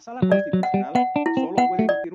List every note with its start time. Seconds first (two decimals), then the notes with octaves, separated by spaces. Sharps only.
0.22 F#3
0.32 G3 D5
0.53 F#3
0.63 F#5
0.74 G3
0.95 B3 F#5
1.16 D4
1.26 E4
1.37 C4
1.58 B3 F#5
1.79 A3
1.89 D5